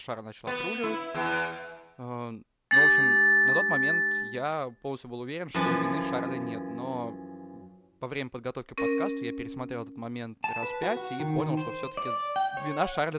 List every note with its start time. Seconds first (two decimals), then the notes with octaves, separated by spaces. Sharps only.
0.47 B3
0.83 E4
1.14 E2
2.71 G#3 D4 G4 A6
5.54 F#2 E3 F3 B4
8.78 C#4 A#4
10.44 A5
10.63 B4
10.83 F#4
10.97 F#4
11.20 D#3
11.40 D#3
11.57 C5
11.97 D5
12.10 D5
12.36 G5
12.57 C#5
12.83 F#5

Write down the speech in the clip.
шар начал отруливать. Ну, в общем, на тот момент я полностью был уверен, что вины Шарля нет, но во время подготовки к подкасту я пересмотрел этот момент раз пять и понял, что все-таки вина Шарля